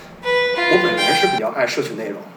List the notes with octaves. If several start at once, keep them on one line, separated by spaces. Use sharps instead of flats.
B4
F4
G5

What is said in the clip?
我本人是比较爱摄取内容，